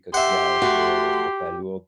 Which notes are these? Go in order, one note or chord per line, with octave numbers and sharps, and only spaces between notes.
G4 E5 F#5 C6
A3 F#4